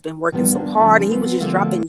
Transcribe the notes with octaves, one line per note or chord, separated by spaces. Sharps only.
D#3 F3 G3 B3
A#3 D4
C#3 F3 C#4 D#4
F3 B3 C4 B4
D3 F3 A3 A#3 C4 F#4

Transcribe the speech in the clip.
been working so hard, and he was just dropping